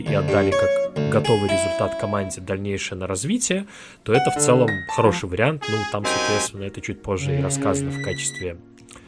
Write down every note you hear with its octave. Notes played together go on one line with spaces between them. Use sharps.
D2
G2
C#5
D2
G#4
E4
F#5
D3
A#6
A5
F3
G#4
F#2 C4 D#4 G4 G#5
C#3
B6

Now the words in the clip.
и отдали как готовый результат команде дальнейшее на развитие, то это в целом хороший вариант. Ну, там, соответственно, это чуть позже и рассказано в качестве